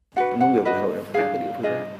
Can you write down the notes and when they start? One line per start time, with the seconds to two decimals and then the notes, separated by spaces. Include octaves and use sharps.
0.16 D4 F#4 B4 F#5
0.41 F#5
0.65 D4 F#4 B4 D#5
1.14 D4 F4 G#4 F5
1.63 D4 F4 G#4 D#5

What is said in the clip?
Nông nghiệp của Hà Nội là khác với địa phương khác.